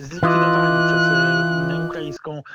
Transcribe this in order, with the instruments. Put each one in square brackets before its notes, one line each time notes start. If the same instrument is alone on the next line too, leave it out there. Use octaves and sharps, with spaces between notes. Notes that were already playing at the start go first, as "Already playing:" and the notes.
[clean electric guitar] E3 [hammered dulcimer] F4 D5 D#5 [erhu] F#6